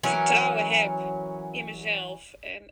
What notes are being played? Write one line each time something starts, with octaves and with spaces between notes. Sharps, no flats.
E3 F#3 C#4 A#4